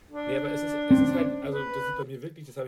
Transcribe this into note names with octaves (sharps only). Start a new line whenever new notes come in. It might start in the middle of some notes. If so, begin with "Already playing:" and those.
D4
C4 C#4
B4